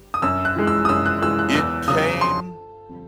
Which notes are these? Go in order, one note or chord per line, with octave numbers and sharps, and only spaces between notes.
D#6
F#2 E6
F#6
E3 G#3
E6
D#6
F#2 E6
F#6
E3 G#3 E6
F#6
E2 E6
C#3 F#3 D#6
C6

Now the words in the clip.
It came